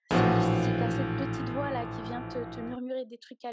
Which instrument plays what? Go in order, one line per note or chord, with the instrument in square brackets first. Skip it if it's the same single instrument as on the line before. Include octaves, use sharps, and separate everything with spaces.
[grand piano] A#1 A2 E3 F3 F#4